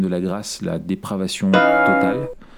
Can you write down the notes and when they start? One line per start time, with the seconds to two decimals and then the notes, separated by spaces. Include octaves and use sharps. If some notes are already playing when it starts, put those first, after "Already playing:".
1.54 E3 C#4 D#4 B4 F5 F6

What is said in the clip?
de la grâce la dépravation totale.